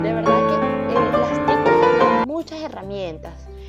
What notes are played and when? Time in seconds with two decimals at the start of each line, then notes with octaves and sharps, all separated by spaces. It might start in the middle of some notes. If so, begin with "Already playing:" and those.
Already playing: G2 E3
0.26 A3 C#5 C#6
0.62 C4
0.96 D#2 C5 C6
1.13 D5 D6
1.31 D3
1.48 A4 A5
1.66 F3 A#4 A#5
1.83 B4 B5
2.00 A#3 C5 C6